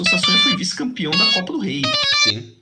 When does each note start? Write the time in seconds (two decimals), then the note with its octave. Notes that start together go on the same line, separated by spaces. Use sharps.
0.06 E5
0.24 D5
1.13 C#5
1.84 D#5
1.94 D5
2.04 C#5
2.14 D5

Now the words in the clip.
O Sassunha foi vice-campeão da Copa do Rei. Sim.